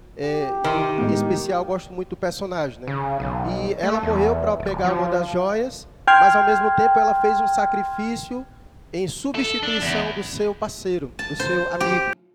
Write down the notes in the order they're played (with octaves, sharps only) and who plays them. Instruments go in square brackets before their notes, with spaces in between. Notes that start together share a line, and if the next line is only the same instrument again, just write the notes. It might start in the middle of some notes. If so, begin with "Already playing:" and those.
[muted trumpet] G4
[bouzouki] D#3 [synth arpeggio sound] E5 C6
[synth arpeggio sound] A2 G#3 B3
[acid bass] C#3
B1
A3
E2
D1
F3
[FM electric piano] G5 C6 F6 G#6
[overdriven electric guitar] A4
D4
E2
[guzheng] A5
C5
G4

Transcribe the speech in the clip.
é, em especial, gosto muito do personagem, né? E ela morreu para pegar uma das joias, mas ao mesmo tempo ela fez um sacrifício em substituição do seu parceiro, do seu amigo.